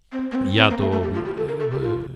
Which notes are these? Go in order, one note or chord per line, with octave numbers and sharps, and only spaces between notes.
C4
A#3
C4
C4
A#3
A3
A3
G4
F4
G4
A4
A#4
A4
G4
F4